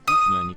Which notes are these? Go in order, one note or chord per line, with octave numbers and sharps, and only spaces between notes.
D#6